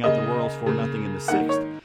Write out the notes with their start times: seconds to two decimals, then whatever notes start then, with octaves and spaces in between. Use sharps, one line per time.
0.04 C#3 A#3 D#5
0.66 C#3 A#3
1.28 G#2 D#3 A#3 F#5
1.49 C#5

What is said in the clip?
out the Royals for nothing in the sixth.